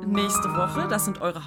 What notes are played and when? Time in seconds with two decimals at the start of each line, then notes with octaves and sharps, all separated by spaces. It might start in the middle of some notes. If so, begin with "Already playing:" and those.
Already playing: F#3
0.14 G#3 D6
0.35 D#6
0.45 D#3
0.55 E6
0.75 G3 D6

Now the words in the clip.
nächste Woche, das sind eure